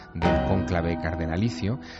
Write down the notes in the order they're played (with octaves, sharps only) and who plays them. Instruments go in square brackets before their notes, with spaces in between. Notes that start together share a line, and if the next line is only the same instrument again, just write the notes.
[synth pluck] C#2 F#3 [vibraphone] B3 D#4 E4 [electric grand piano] D#5 G5 A#5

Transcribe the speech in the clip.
del cónclave cardenalicio,